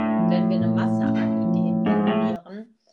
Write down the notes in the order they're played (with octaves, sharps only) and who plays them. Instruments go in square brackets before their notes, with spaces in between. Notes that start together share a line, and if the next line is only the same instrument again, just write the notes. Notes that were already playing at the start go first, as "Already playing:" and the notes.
Already playing: [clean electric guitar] A2 [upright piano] D4
[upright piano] F3
A#2
C#4
F3
[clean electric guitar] G#2 [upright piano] G#3
[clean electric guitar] A2